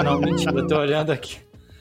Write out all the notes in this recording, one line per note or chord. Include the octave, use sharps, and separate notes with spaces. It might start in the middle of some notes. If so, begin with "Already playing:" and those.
Already playing: F2 D3 B4
F3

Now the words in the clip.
Não, mentira, tô olhando aqui.